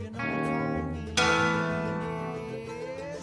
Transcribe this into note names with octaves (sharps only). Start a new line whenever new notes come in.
D#2 C#4
E3 A3 B3 F6